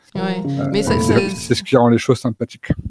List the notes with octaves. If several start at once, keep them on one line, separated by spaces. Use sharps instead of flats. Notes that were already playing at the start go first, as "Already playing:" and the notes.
F3 A#4
C#3
F1 A#2 A3 B5
D#7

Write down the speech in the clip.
Ouais. mais c'est ce qui rend les choses sympathiques.